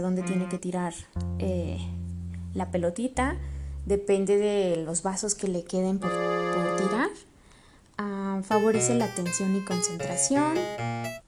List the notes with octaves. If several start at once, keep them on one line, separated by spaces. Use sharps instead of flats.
F3
F2
C#2
F3 G#4 D5
A4
B2
G4
C5
G#4
C#3
C3
G#3
A#2
E5